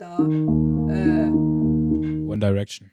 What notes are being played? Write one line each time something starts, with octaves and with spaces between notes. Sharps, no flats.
D#3
D#2
A#3
D#4
D#3
D#2
D#3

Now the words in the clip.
da? Äh, One Direction.